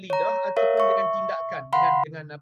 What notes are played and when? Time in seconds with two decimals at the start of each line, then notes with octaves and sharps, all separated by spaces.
0.10 C#5 A#5
0.56 A#4 C#5 E5 F5
0.77 E5 C#6
1.73 F5 F#5 B5 C6